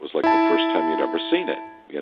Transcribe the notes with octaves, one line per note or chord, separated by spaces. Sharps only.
E4 A5